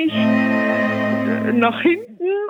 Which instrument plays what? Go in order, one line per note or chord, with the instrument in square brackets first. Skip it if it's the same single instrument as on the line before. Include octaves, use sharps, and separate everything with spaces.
[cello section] A2 A3 C4 D#5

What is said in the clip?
ich nach hinten